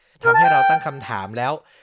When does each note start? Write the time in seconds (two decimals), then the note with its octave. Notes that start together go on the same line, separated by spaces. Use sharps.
0.25 A#4
0.34 A5
0.44 G5